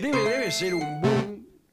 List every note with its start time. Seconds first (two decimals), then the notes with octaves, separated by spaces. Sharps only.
0.13 C#3 C5 C7
0.26 A3
0.81 F#5
1.04 C3 A3